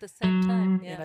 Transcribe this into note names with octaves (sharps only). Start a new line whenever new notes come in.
F#3